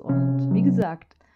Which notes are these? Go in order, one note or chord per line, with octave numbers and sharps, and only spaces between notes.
C3 C#4
F#3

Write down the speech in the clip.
Und wie gesagt,